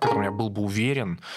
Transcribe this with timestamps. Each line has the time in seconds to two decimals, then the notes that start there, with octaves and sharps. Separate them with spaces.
0.02 G#4
0.07 A#4
0.11 C#4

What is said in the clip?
котором я был бы уверен,